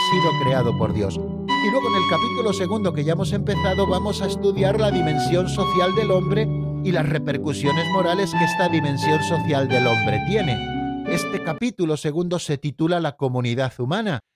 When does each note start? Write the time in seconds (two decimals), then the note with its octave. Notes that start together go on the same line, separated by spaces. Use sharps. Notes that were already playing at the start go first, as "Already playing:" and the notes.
Already playing: F#3 B5
0.11 D3
0.46 F#1
0.80 E2
1.15 G3
1.49 C#4 B5
1.83 G2 C#6
2.18 F#3
2.52 G2
2.86 D3
3.20 E1
3.54 E2 B5
3.88 A3
4.22 G3
4.56 C#2
4.91 B2 F#5
5.25 C#2
5.59 G3 C#6
5.94 D2
6.27 D3
6.63 D4
6.96 B3
7.30 G2
7.64 E3 B5
7.99 E4
8.33 E3 A5
8.68 A1
9.02 G2 A5
9.35 A1
9.70 A3 G5
10.04 C#2
10.38 B2 F#5
10.73 C#4
11.07 A3 D5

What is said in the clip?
sido creado por Dios. Y luego en el capítulo segundo que ya hemos empezado vamos a estudiar la dimensión social del hombre y las repercusiones morales que esta dimensión social del hombre tiene. Este capítulo segundo se titula La comunidad humana